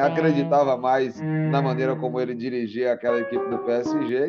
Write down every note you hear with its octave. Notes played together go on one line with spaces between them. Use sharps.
E3
D#3
C#5
G4
F#4
D#4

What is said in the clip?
acreditava mais na maneira como ele dirigia aquela equipe do PSG,